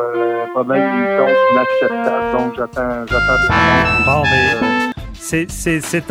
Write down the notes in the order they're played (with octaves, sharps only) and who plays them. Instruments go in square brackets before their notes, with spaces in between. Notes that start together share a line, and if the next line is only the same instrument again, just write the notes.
[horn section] F4
G3
C5
A#3
[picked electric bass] G#1 [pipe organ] F5
[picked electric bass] E2 G#2 B2 [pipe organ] E3 A3
[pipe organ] E6
G#5 A5
[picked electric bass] B3 [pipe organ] A4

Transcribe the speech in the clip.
euh, problème militant inacceptable. Donc, j'attends, j'attends des réponses aussi. Bon, mais euh, c'est,